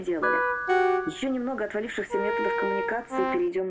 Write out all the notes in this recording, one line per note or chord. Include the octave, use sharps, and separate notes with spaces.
B4 D6 F#6 G#6
F#4 G4
A#4
C4